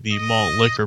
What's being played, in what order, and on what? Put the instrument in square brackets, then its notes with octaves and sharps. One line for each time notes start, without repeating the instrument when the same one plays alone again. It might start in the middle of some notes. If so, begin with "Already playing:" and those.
[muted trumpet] D#5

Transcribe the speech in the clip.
the malt liquor